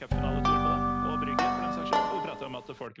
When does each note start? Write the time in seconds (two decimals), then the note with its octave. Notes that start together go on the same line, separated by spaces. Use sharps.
0.11 F#1 G3 B3
0.45 G4 D6
1.39 F#4
1.93 G#3 D4